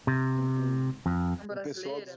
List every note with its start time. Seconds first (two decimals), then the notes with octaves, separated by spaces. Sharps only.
0.07 C3
1.06 F2